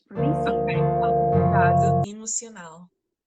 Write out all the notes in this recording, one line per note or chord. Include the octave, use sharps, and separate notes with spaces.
D2 D3 F3 A#3 D4
D2 D3 F3 A#3 D4
F#2 C#3 F3